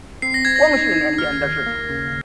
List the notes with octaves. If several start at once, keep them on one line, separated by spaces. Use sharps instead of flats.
C4 C7
A#6
C4 G#6
A#6
D#4
D#4
D#2 F6
D#2
A#3
C#3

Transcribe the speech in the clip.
光绪年间的事情，